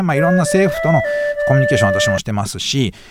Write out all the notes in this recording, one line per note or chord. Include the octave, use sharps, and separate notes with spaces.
C#5
D5
E5
D5
D5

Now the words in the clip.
まあいろんな政府とのコミュニケーション私もしてますし